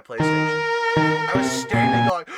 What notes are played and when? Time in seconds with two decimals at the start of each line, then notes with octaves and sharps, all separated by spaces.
0.20 D#3 A#4
0.97 D#3
1.35 C3
1.73 A#2 G#5
1.83 C3
1.93 A#2